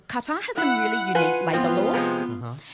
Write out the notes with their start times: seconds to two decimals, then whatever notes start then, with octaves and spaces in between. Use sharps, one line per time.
0.57 E4 F#5
1.15 F4 B4 G#5
1.53 G#2 F3 B3 C4 F4
1.94 C3 F3 G#3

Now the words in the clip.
Qatar has some really unique labour laws. uh-huh.